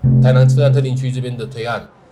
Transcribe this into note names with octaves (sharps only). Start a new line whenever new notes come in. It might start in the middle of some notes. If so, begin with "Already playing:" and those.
C3 A3